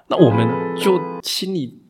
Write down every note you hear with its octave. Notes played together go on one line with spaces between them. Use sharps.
C3 F3 G#3 G#4
B4
A4
B4
A4
B4